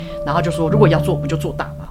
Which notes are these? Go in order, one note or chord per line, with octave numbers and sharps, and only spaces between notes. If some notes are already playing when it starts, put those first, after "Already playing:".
Already playing: E3 D5
D5
D2 D5
D5
D2
D5